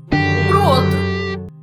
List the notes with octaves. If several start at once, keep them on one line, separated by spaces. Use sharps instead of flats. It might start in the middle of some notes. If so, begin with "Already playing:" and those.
F#2 D3 D#3 F#3 D4 G4 A4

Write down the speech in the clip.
Hum. pro outro.